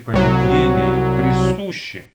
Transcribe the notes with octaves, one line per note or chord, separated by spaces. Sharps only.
C2 F#3